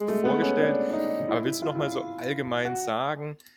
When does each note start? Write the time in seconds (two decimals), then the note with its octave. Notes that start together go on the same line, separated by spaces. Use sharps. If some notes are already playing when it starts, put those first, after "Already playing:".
Already playing: G#3
0.08 A3
0.25 B3
0.42 C#4
0.60 D4
0.90 D4
0.93 D#4
1.28 E4
1.46 E4
1.62 F4
1.75 E4
1.79 F4
2.65 F#4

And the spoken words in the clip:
vorgestellt. Aber willst du noch mal so allgemein sagen,